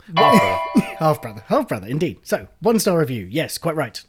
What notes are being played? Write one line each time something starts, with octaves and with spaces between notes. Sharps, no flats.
D5 E5 F5 G5 B5 C#6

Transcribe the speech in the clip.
Half brother. half brother, half brother, indeed. So one star review, yes, quite right.